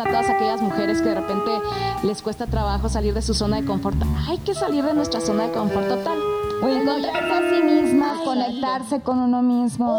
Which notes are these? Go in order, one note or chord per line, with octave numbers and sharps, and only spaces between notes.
G4
E4
G#4
G4
C2
C#3
D2
E5
E3
G3
G#4
A4
D#4 F4 E5 F5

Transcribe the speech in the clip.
a todas aquellas mujeres que de repente les cuesta trabajo salir de su zona de confort. Hay que salir de nuestra zona de confort total. O encontrarse a sí mismas, Ay, conectarse con uno mismo.